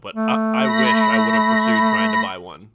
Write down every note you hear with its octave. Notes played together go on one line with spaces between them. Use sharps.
A3
B5 A#6